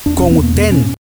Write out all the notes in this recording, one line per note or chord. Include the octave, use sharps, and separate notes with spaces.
E2 D4
C#4
B2
B3
E2 A#3
B2 B3
C#4